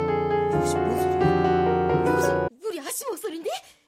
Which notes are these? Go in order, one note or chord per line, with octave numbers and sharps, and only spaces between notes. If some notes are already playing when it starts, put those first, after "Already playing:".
Already playing: F2 D3 F3 A4
G#4
G#4
F2 D3 F3 F4
F#4
F#4
F2 D3 F3 G4
F#4
A#4
F2 D3 F3 A#4
B4
C#5